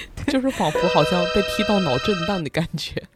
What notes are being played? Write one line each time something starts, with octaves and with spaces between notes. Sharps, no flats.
B4 D#5 E6 G6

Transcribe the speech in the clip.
就是仿佛好像被踢到脑震荡的感觉。